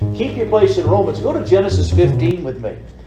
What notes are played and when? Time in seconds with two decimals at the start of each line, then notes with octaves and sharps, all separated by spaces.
0.01 G#2
0.86 G#2
1.71 F#2
1.81 E2
1.92 F#2
2.04 C#3
2.13 B2